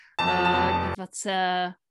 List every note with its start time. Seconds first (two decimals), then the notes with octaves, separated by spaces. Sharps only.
0.19 F2 A5
0.37 F3
0.45 A5
0.53 F1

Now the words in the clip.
eh, dívat se